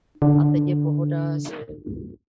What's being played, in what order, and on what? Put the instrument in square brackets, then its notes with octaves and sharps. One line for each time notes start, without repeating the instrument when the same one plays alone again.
[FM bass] D3